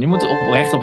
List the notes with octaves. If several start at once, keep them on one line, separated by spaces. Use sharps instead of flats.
D3 C5 A5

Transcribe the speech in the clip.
Je moet oprecht op